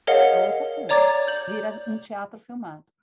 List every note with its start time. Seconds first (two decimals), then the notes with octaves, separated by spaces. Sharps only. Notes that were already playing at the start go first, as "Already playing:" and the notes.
0.07 G#4 A#4 C#5 D#5 F5 F#5
0.89 C#5 D5 A#5 D6 G#6 A6
1.28 G6 F#7